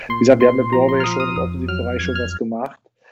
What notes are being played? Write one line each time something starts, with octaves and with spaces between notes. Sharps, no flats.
A#2 C6
A#2 C6
F3 A#5
C6
F6
F3 D#6
D#6
F2 D#6
F#3 F6
F2 G#6
F6